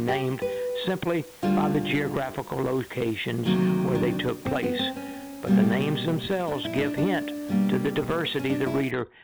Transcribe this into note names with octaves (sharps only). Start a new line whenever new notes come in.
G4
B4
D2 D3 G3 F4
D2 C3 D#3 F#3 A#3
D4
C4
B3
C4
C#4
B2 G3 A#3
D4
E4
D#4
D4
D4
B2 G3 A#3
C#4
D4
E4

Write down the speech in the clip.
named simply by the geographical locations where they took place, but the names themselves give hint to the diversity the reader